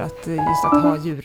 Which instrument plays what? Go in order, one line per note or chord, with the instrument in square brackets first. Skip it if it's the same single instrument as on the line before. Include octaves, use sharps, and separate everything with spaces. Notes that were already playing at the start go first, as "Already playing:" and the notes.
Already playing: [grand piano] B4
G#5
B5
D6
[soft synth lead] D4 [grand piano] E6
[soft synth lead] D4